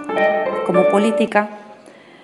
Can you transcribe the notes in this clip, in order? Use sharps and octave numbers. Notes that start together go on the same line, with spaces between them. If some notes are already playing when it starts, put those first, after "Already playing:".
Already playing: D4
A4
D#5 G5
A4
C5
A4
D4 D5
A4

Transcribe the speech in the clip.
como política